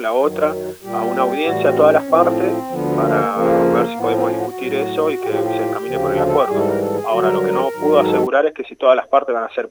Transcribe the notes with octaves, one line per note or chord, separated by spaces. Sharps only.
F#2 D#3 F#3
A#2 G3 G4
A2 E3 G3 F#4
C4
C#4
A2 F3 C4
D2 D3 F3 B3
A#3
F2 C#3 F3 A#3
A2 F3 B3
C4
C#4
F#4
F#4
A2 F#3
A2 F3 G4
G4
G4
D2 C#3 F3
A4
A4
G4
G#2 E3 G3 G#4
A4
A#4
A4
G#4
G2 D3 F#3 F#4
A#4
G#2 D#3 F#3
A4